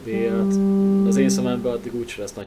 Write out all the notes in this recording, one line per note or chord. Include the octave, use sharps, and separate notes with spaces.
G3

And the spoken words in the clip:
BL-t. Az én szememben addig úgy lesz nagy